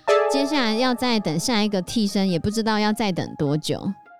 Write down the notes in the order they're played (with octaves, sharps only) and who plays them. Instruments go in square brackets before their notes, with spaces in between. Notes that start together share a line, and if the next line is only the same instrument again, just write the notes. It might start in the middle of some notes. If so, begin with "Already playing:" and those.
[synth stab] G#4 A4 D5 E5 G#5 A5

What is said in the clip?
接下来要再等下一个替身，也不知道要再等多久。